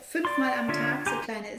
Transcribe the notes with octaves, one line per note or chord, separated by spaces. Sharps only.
D5 C6
D3 D4 F4 C#5 E5
G4 G#5 A#5 C6